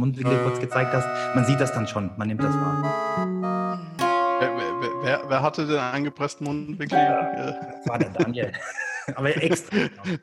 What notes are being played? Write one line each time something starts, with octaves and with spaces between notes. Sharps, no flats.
B2
B2 D#5 E5 F#5
D3 C#4 G#4
A3 G#4 B5
F#3
A#3 D#5
C#4 F4
C#4 G4 D5 F#5